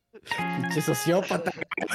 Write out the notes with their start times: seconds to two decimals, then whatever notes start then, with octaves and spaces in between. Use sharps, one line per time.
0.31 A#5
0.38 F3 C#4 G#4 G#5
0.64 G#5
0.71 A#5
0.78 G#4 G#5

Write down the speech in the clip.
Pinche sociópata.